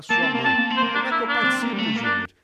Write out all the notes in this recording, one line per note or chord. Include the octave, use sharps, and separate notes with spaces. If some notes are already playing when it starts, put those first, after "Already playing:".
A#3 A5
C4
A#3
C4 A5
A#3
C4
C5
A#3
D4
E4
D4
C4
A#3
G3
A3
A#3
D4